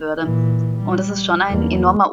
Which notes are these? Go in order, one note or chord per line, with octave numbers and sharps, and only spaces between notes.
A#2 E3
G3
E2 A#3